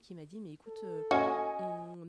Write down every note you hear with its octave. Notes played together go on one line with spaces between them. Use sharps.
A4
C#4 F#4 D#5 G#5